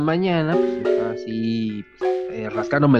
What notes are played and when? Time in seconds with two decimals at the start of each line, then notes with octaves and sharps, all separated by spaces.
0.52 B3 F#4 G4 C#5
0.85 F#4 G#4 A4 D5 E5
2.01 F#4 C5 F#5
2.53 F4 D#5